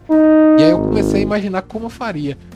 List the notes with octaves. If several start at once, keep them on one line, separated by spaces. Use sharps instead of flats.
D#4
G#1